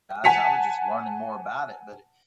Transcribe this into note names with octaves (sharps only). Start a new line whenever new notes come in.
F#5 G#5 A5 B6 C#7 F7